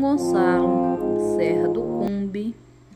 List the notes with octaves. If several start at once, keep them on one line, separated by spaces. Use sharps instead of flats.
F2 F3 C4 F4
G#2 G#3 F4
D#2 D#3 A#3 F4